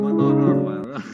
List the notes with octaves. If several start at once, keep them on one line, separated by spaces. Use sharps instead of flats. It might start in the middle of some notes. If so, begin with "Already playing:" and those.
Already playing: G#3
E4
C#3
D#4
F#3 D4